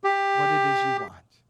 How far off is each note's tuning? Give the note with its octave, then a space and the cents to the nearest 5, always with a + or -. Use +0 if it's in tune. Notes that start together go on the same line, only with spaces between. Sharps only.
G4 +15